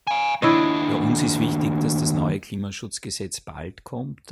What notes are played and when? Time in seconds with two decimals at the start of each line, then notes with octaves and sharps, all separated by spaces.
0.07 F5 G#5
0.42 D#2 D4 E4 C#5 D#5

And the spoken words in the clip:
Ja, uns ist wichtig, dass das neue Klimaschutzgesetz bald kommt.